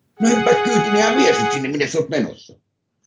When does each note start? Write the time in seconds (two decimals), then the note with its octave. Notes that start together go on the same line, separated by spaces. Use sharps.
0.19 G#4 F#5